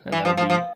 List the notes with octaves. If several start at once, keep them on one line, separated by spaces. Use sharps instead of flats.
E3
F3
F3
F3